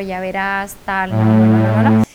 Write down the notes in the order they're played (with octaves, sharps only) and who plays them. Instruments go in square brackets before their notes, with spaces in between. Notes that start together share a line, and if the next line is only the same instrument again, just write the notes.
[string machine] A2